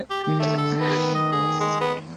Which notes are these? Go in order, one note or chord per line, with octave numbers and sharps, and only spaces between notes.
G4
G4
A3
A4
B3
D#5
G#4
G#3
B3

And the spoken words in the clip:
う。